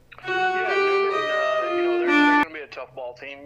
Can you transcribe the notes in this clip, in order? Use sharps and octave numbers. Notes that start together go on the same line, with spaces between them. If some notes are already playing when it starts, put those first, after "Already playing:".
F#4
G4
D#5
F4
D4